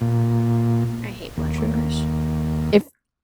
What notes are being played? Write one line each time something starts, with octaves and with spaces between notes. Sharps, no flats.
A#2
D#2